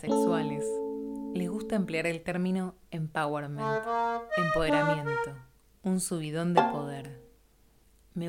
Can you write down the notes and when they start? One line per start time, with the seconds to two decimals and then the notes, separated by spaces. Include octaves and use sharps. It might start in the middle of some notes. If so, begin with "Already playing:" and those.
0.07 A3 C#4 A4
3.57 A3
3.84 A#3
4.31 D#5
4.67 D4
5.06 A#4
6.57 A#3 C4 A5